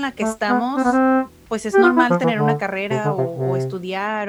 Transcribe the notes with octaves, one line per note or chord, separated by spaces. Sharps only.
A3
B3
C4
B3
C4
G4
F4
E4
F3
E3
D3
C3
D3
C3
C3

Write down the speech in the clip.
la que estamos, pues es normal tener una carrera o, estudiar